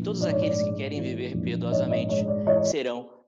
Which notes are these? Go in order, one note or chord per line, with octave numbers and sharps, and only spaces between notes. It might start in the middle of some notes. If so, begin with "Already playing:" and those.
Already playing: A#1 E3
G#2 D5
C#5
D5
G#3
E3
A#1
G#2 C#5 D#5
C#5 D#5
G#3 C#5
D5
E3 C#5 D#5